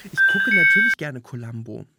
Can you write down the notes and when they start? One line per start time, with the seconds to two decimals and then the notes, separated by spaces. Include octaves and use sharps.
0.18 G6
0.29 F#7
0.40 G#6
0.51 C#7